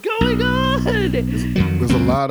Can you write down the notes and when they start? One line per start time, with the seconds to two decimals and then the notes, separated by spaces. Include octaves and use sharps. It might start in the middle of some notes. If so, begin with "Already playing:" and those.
0.21 B1
1.56 F2 D#3 F#3
1.89 C#2 F#2 A#3 C4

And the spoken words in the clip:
going on? There's, there's a lot